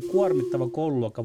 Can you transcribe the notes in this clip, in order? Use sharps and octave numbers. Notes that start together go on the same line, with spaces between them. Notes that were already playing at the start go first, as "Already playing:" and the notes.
F4
F#4
F4